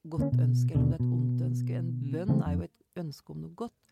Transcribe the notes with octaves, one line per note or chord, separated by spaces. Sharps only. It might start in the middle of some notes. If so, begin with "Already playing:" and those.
D3 A#3 C4 C#4
B2
D#2 B2 D3
B2
C#3 E3 A3 C4
F2